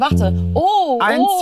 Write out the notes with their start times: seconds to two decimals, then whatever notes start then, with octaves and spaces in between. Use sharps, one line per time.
0.11 F2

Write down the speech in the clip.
Warte. Oh, Eins, oh.